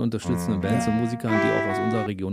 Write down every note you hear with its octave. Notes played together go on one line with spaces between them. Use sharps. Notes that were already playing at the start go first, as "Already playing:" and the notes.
F2
A#3
E4 G4
F#4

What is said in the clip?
unterstützenden Bands ja. und Musikern, die auch aus unserer Region